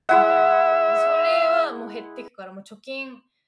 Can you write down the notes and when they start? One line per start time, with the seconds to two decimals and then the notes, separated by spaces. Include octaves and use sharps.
0.09 G#3 E4 E5 F#5